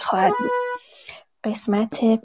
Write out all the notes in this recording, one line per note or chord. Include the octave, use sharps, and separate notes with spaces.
D5
C5
G#4
B4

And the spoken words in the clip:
خواهد بود. قسمت